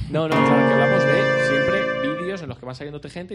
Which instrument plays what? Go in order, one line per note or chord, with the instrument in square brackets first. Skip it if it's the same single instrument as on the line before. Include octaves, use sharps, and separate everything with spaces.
[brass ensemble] A1 C5 D5 [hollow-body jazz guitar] C#3 A#3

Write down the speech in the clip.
No, no, claro, que hablamos de siempre vídeos en los que van saliendo otra gente